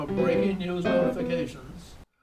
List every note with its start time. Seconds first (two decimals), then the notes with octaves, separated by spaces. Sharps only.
0.08 G3
0.17 B2 F#3 A3 C4 E4 B4
0.34 G3
0.85 G3 A3 C4 F#4 C5 D#5
1.02 B3
1.19 B3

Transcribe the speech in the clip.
of breaking news notifications